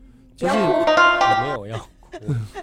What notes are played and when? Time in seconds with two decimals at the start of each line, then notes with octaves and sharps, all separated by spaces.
0.50 F3 A3 D4
0.87 D#4
0.97 F4
1.21 G4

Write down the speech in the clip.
不要哭，也没有要哭，不